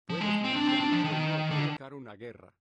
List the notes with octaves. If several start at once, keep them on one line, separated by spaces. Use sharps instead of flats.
F3
G#3
C4
D4
C4
D4
F3
D#3
D3